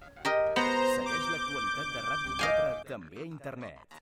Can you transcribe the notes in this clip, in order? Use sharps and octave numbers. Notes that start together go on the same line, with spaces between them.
G4 A#4 D#5
B3 C5 A#5
D6 G6
D#5 F5 G#5